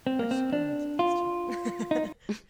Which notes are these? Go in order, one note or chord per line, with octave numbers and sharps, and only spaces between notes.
C4
A#3
C4
D4
F4
D#4